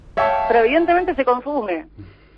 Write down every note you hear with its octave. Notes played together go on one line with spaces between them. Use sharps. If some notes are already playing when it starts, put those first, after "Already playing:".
C#5 E5 F5 G5 A5 C#6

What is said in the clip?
Pero evidentemente se consume.